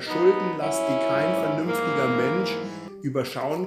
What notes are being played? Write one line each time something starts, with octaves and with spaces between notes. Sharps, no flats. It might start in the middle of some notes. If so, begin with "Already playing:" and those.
Already playing: A#2 F#3
B3 D#4
C#4 E4
G#2 E3
A#3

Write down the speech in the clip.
Schuldenlast, die kein vernünftiger Mensch überschauen